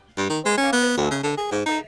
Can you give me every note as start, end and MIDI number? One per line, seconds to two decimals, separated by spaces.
0.17 0.26 43
0.29 0.39 51
0.46 0.54 56
0.57 0.72 61
0.73 0.93 59
0.97 1.09 38
1.11 1.19 49
1.23 1.37 50
1.38 1.51 68
1.52 1.62 44
1.66 1.79 63